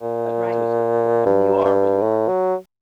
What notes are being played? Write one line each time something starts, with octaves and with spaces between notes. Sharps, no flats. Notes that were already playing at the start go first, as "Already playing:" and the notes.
Already playing: A#2
G2
G2
A2
F#3